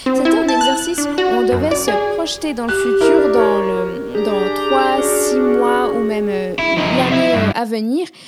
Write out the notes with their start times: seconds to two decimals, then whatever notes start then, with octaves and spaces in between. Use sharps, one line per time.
0.06 C4
0.25 E4
0.48 A5
0.61 F#6
0.98 D4
1.18 F#4
1.52 F#2
1.71 D5
1.88 G#4
2.69 G4 F#6
3.01 E4 A#4
3.17 D4
3.36 A#4 C#5
4.15 D4 G4 G#4 A#5
4.98 C#4 F#4
6.59 E4
6.77 F3 D#4
6.98 C3 F3
7.12 E4 E5
7.33 G2